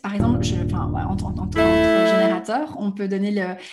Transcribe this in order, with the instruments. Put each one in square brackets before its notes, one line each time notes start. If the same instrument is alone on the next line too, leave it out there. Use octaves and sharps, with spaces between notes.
[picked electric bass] D#1 G2 A#2
[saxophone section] A3 E4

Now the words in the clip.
Par exemple, entre, générateurs, on peut donner